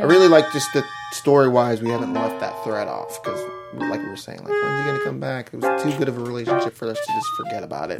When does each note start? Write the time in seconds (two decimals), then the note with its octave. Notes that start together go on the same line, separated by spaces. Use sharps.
0.09 G#5 D6 G6 A6 A#6
1.56 C#5
1.86 A#5 C6
1.98 C4
2.15 A#4 C#5 E5 G#5 A5 C6
3.25 F#4 D5 D6
3.80 D4 A#5 G6 A#6
4.49 G#4
5.62 C#4 G4 C5 F5 G#5 A5
6.47 F4 F#4 D5 D#5 G5
6.95 D5
7.08 A5
7.24 D#6
7.45 F5